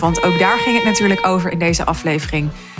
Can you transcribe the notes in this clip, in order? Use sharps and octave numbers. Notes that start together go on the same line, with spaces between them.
A#4